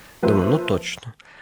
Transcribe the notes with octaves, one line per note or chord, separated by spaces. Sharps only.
F3 A#3 B4 C5 E5